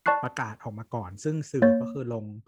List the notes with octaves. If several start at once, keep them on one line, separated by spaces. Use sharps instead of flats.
D5 A5 C#6 F#6 C7
A#3 C#5 G6 A6